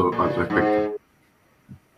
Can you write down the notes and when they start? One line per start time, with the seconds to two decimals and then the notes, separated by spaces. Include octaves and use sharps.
0.12 A#2
0.50 G#2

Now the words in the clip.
al respecto.